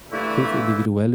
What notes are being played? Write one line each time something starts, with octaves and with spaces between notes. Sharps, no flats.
G2 D3 E3 A3 A#3 E4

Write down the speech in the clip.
hoch individuell